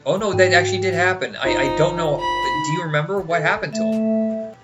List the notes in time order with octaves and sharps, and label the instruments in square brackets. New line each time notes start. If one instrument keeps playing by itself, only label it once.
[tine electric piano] G#2 F#4 G5
[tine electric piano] G1 F4 C5 [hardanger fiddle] D#4
[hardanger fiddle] B5
[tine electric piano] D#4
[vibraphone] A4
[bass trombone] A3 [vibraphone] E5